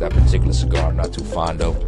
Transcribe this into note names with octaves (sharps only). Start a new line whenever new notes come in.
B1 G2